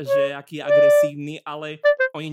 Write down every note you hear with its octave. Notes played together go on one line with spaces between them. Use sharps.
C#5
D5
D5
C5